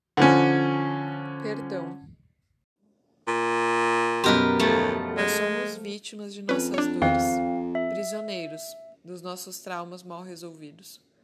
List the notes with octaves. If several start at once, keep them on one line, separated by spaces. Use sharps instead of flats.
D3 F3 C#4
A#2
F#2 B2 G4 A#4 B4 C6
D#2 F3 A3
G#3
F2 C#4 B4
D4 C#5
E2 D#3 C4 F5
E5